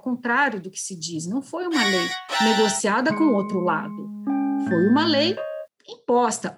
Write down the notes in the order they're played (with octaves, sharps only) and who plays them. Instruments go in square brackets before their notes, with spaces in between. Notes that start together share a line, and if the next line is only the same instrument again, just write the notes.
[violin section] F#5 C#6 G#6 A#6 B6 D7
E5 G5 A#5 F#6 A6
[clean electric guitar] G#3 [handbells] C6 C#7
[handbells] C#4 G5
[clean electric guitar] A2 [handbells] G6 A6
[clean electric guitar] C5 C#5 D#5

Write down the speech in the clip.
contrário do que se diz, não foi uma lei negociada com o outro lado, foi uma lei imposta.